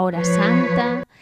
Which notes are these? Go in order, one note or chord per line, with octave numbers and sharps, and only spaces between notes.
F3 B4 C#5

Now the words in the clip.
hora santa,